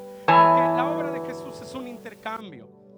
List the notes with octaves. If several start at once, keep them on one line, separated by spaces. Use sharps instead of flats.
E2 E3 C#5 G#5 A5